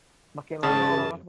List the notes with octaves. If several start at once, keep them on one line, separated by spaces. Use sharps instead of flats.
C#3 A5